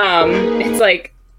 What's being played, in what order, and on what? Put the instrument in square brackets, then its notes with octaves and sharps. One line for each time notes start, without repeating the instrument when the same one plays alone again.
[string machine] A#3 D#4 G#4 B4 [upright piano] A#4